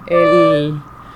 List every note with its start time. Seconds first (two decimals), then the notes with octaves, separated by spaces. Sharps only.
0.14 D5